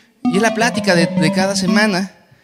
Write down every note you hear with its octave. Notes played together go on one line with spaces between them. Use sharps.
B3
A#3
A3
F3
G#3
G3
F3
F#3
F#3
G3
G3
A3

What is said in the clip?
es la plática de, de, cada semana,